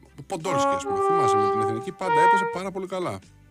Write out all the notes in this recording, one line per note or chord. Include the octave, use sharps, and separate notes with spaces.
C#4
G4
A#4